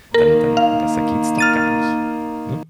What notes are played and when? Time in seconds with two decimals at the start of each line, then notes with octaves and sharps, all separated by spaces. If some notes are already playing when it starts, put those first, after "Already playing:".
0.14 D#3 A#3 A#4
0.57 F5
1.39 F6 A6 D#7